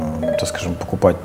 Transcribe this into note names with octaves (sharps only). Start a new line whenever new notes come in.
D#5
D5
D#5